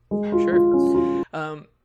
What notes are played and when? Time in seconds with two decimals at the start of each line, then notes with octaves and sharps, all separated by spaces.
0.11 G#3
0.32 F4
0.53 F4
0.74 C#4
0.95 F4